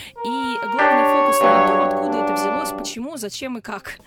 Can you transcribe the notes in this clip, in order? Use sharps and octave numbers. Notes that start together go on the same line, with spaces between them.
A#4
D4 G4 C#5
G2 F#3
D4